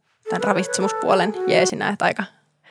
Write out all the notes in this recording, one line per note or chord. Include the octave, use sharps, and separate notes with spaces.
A4
B4
C#5
B4
A4
G#4
F#4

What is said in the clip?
tämän ravitsemuspuolen jeesinä, että aika,